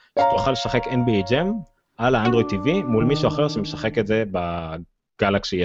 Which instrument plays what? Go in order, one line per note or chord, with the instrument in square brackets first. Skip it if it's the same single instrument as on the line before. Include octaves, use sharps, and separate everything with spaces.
[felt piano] C#5 F5 A#5
[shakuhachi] D4 [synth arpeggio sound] F#4
[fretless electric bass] D#3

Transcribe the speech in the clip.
שתוכל לשחק NBA Jam על האנדרואיד TV מול מישהו אחר שמשחק את זה בגלקסי